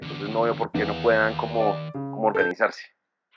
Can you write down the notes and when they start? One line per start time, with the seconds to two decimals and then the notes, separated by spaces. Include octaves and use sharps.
0.02 E2 D3
0.74 E2 D#3 F5
1.60 D5
1.94 C#3
2.35 A4 G6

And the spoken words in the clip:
entonces no veo por qué no puedan como, como organizarse.